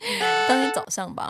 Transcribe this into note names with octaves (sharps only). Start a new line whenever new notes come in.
A4 F#5